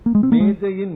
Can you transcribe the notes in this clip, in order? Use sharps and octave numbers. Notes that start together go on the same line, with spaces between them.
A#3
G#3
C4
A#3
G#3